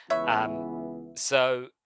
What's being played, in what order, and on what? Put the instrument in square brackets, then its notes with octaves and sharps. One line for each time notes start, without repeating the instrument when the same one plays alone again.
[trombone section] C#2 E3 B3 [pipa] B4 C#5 E5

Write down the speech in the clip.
Um, so